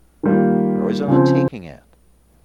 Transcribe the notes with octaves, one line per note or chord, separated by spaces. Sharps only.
D#3 G3 A#3 F4
C#3 F3 C4